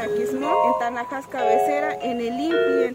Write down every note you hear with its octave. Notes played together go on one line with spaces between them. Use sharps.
G#4
C5 D#5 F5 A#5 C6 C#6
B5
G#4 C#5 E5 F#5 G#5
F5
F4 F#4 A4 A#4 E5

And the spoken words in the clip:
Aquismón, en Tanajas Cabecera, en El Impi, en